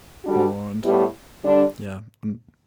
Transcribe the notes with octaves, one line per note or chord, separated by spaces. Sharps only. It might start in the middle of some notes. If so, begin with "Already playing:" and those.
D3 G3 D4 F#4
A2 G3 B3 E4 G4
D3 G3 D4